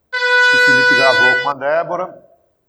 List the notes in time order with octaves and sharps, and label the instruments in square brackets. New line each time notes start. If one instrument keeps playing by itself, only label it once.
[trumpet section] B4